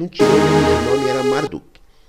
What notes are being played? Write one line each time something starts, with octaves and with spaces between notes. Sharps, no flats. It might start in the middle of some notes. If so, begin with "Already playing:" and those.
E2 D#3 G#3 D#4 G#4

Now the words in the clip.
um tirano cujo nome era Marduk.